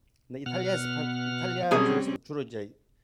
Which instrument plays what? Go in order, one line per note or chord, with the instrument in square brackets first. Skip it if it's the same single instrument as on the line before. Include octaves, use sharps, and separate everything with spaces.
[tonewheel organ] B2 F#5 F6 [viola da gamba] B3
[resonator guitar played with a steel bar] B2 F#3 G#4 [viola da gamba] G3 C4 C#4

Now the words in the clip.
근데 이탈리아 스파 이탈리아 중에서 주로 이제